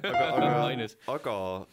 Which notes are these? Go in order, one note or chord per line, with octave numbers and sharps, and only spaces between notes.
F5
D3 F3 A#3 D#4 F#5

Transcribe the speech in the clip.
aga, aga, aga